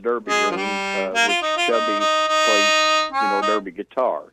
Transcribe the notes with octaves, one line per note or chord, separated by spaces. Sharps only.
G#3
F3
G3
A#3
F4
D#4
F4
D#4
D#4
D#4
C#4
D#4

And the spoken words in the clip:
derby room, uh, which Chubby plays, you know, derby guitar.